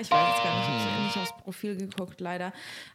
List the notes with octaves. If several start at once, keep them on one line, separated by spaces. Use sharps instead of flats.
A#4 D5 F5 C6